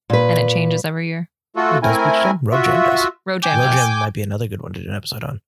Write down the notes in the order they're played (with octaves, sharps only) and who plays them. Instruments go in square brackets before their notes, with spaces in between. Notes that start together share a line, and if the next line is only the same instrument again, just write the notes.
[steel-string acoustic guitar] A#2 B4
[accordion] A3 F4 F#4 A4
A3 C4 E4 A#4 G#5
F4 F#4 E5
G5 G#5 D6 G6